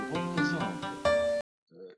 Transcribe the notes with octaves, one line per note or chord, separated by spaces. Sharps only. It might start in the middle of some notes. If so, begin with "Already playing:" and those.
Already playing: C4 G4
F3
D4
G3
G3
A#3 D5